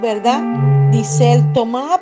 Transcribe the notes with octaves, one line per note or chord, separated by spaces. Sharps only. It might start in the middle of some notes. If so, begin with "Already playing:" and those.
A#3
C#3
D3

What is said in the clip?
¿verdad? Dice él, tomaba